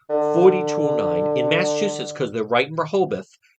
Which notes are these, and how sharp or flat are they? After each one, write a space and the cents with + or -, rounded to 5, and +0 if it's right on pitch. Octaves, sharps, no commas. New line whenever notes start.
D3 +25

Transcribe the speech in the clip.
4209 in Massachusetts because they're right in Rehoboth,